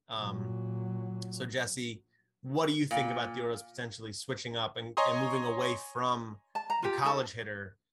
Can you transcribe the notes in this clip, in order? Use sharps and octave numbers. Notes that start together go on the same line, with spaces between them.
A#2 F#3
A#2
C#5 D#5 G#5 A#5 C6 D#6
A5
A#5
F4 G4
D#4 A4 A5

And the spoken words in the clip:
Um, so Jesse, what do you think about the Orioles potentially switching up and, and moving away from the college hitter